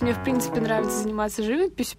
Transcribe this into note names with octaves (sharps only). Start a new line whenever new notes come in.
F#2
C#3 E3
D#3
G#3 B3 F#4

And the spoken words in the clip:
Мне, в принципе, нравится заниматься живописью.